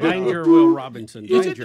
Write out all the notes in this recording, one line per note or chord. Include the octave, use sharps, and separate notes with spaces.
E4
F#4
E4
F#4